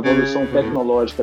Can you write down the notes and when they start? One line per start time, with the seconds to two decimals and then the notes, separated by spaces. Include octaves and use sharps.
0.04 C#3
0.51 B2
0.60 A2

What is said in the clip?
evolução tecnológica